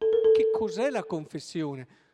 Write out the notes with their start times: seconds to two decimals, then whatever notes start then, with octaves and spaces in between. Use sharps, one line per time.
0.02 A4
0.13 A#4
0.25 A4